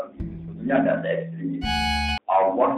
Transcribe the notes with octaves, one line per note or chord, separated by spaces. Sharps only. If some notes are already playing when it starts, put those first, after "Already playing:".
E3
D2 F#5 G#5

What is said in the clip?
begitu. Sebetulnya ada se ekstrim itu. Allah